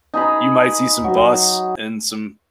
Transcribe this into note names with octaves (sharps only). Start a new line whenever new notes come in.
D#4 G#4 A#5 B5
F#3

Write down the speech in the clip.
you might see some busts and some